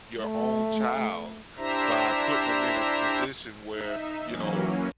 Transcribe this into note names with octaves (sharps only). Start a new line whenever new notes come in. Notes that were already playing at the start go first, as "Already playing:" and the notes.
A3
D4 E4 G4 C5 E5 A#5
D#4 E5
E3 F#3 A#3 C#4